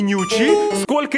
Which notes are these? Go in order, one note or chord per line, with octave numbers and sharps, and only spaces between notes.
D6
A3
G#4
G3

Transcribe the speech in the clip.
не учи, сколько